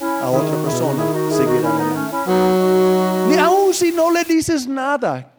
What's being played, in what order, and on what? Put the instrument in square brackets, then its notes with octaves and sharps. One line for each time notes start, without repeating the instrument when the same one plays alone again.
[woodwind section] C#4 E4
[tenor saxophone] D#3 [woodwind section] E4 G#4
[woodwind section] D#4 F#4
E4 G#4
[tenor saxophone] B2
[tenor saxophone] C#3 [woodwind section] D#4 F#4
[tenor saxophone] D#3 [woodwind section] E4 G#4
[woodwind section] D#4 F#4
E4 G#4
D#4 F#4
C#4 E4
B3 D#4
A3 C#4
C#4 E4
[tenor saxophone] F#3 [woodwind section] B3 D#4
[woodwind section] D#4 F#4